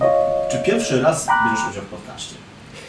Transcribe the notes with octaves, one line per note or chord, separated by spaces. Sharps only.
F4 C#5 D#5
G5 A#5 B5 D6 F#6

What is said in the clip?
czy pierwszy raz bierzesz udział w podcaście?